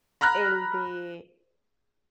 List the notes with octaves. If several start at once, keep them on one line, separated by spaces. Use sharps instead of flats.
A#5 B5 F6 F#6 A#6